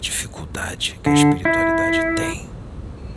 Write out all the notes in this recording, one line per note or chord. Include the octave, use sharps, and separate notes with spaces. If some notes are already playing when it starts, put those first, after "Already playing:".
D3
E4